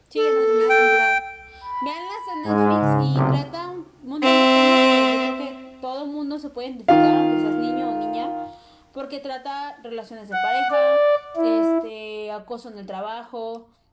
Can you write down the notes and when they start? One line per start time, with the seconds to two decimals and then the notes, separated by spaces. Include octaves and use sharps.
0.16 A4
0.70 G5
1.61 B5
2.46 G#2 G#3 G#5
2.81 C#3
3.14 B1 A2 C3
4.22 C4 E5
6.88 D#3 F4 F5
10.32 F#5
10.71 D5
11.36 E4